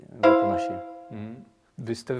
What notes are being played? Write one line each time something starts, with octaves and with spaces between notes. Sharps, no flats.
E4 C5 F5